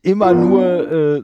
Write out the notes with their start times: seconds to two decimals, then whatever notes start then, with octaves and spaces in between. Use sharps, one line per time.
0.22 F4
0.30 B3
0.38 D4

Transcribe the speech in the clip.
immer nur, äh,